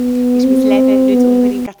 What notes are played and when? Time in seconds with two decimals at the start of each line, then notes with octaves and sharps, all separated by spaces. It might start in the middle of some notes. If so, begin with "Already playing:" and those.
Already playing: B3
0.43 C4
1.13 B3